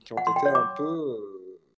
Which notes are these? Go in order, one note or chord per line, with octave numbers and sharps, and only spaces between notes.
F#5
C6
G5
C#5
D6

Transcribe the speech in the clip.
qui ont été un peu euh,